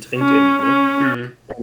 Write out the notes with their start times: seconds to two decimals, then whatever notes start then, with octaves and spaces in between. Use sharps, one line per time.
0.18 C#4
0.62 C#4